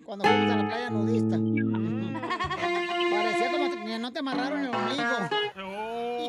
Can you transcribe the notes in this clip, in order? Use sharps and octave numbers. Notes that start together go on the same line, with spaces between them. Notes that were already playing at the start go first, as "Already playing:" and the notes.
G#2 G#4 A4 F#5
A2
F4
F#2
A#2
A#3
G#4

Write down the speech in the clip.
cuando fuimos a la playa nudista. Parecía como que no te amarraron el ombligo.